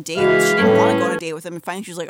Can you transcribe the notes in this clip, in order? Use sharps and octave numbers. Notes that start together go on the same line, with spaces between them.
C#3 E3 G#3 F#4 E5 F5
A2 G3 A3 C#4 B4